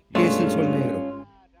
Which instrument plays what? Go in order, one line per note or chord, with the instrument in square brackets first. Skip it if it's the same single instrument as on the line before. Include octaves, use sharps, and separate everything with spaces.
[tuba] G2 [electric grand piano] G#3 [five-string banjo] A3 [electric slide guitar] C#4 F4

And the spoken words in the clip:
¿Qué es el sol negro?